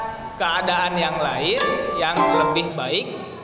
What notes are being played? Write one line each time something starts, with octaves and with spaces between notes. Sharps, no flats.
C#5 D5
D4 E4 G4 E5 C6
A#4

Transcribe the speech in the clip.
keadaan yang lain yang lebih baik